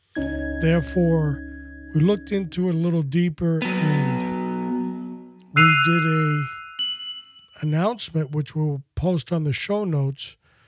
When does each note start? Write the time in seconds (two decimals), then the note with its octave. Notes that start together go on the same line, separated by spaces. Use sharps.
0.15 C#2 C#4 D#4 G#6
3.62 F#3 B3
5.56 E6 F#6 C7 D#7 F7
6.79 F#7